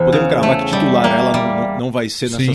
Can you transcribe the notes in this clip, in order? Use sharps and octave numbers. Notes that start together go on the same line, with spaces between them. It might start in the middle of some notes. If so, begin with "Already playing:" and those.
Already playing: E2 C5
C#3
A3
G3
A#3
G3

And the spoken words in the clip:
Podemos cravar que titular ela não, não, não vai ser nessa Sim.